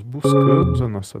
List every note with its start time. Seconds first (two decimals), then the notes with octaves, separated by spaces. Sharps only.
0.24 C#3 C#4 G#4 C5 D6
0.63 E2 B2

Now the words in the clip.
buscamos a nossa